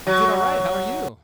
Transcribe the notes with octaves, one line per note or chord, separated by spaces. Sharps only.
F#3